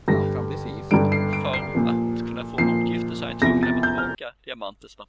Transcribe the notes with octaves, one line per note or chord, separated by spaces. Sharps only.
G2 D3 G3 A#6
G2 D3 G3 D7
C7
D7
C7
A#2 F3
A#2 F3 C7
E2 C3 F3 A#6
A6
G6
F6